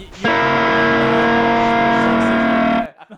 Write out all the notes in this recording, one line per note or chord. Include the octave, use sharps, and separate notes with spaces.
A#3 E4